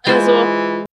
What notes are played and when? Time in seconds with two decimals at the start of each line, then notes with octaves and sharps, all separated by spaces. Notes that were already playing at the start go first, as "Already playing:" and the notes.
0.07 E3 G#3 F4 C5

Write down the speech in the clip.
Also,